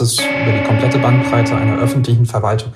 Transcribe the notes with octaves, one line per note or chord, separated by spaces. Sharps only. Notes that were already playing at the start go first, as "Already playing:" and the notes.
C#4 D4